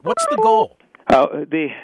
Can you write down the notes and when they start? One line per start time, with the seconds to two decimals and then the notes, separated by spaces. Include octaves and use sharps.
0.06 B4
0.17 E5
0.27 D5
0.38 A4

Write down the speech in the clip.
What's the goal? Uh, they